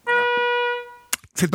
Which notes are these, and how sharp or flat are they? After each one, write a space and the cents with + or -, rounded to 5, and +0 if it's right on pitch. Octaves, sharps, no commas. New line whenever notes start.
B4 -35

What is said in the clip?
voilà. C'est